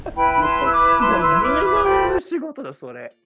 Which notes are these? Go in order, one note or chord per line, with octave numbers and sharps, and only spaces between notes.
E4 B4 G5 B5
B5
A5 C6
E6
B5 D6
A5 C6
C6 E6
D6 F6
B5 D6
F4 A4 C5 G5 B5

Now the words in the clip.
いや、夢のような仕事だ、それ。